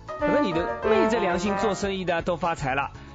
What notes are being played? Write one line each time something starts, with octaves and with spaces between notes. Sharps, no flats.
D#5
D4 D5
D5
A#3 D#5
D5
A3 C5
A#4
F3 A#4
C5
G3 D#5
D#5
F5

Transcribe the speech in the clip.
这个年头，昧着良心做生意的都发财了，